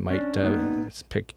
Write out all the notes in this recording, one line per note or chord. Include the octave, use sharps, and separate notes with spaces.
C#4 D4
A#3 B3 D#4